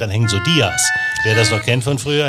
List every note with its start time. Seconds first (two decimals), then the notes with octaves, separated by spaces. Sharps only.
0.23 F4
0.69 F#5
0.84 A5
1.18 A5
1.33 D#4